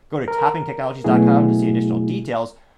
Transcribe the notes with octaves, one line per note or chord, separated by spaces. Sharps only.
A#4
B2 F#3 A3 E4 F#4 G#4